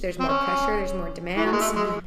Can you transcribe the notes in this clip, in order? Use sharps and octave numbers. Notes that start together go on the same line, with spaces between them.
C4
C#4
E3
F#3
G#3
A3
G#3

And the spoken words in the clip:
There's more pressure, there's more demands. Mm-hmm.